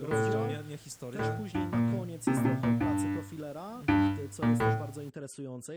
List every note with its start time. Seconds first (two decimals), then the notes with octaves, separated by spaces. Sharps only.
0.11 A2
1.19 A2
1.55 G2
1.73 A#2
2.27 C3
2.37 A#2
2.45 C3
2.63 A#2
2.81 G2
3.88 G2
4.42 A#2
4.60 A2